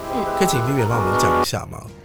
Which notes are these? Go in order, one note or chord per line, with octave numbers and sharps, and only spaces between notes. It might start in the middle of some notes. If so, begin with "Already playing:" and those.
Already playing: G#3 C4 E4 G4
C5
B4
A4
B4
A4
A#4
G#3 B3 D4 F#4 A#4
A#4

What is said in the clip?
嗯，可以请 Vivian 帮我们讲一下吗？